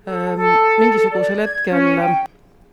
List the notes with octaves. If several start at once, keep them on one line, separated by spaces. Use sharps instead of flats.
A4
A4
D5
G#6
C#4
G5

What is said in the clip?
mingisugusel hetkel